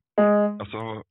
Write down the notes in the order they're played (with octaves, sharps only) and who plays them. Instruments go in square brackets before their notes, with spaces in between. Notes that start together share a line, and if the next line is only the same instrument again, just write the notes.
[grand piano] G#3